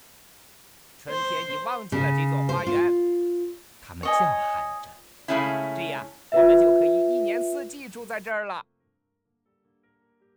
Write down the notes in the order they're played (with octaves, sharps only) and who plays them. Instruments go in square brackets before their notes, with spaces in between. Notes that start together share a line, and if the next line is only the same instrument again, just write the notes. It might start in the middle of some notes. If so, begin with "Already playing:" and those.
[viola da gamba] C5
[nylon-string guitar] C#3
C5
F4
[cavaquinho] C#5 D#5 G#5
[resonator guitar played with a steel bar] C#3 G#3 A3 C#4 E4
[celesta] F4 B4 E5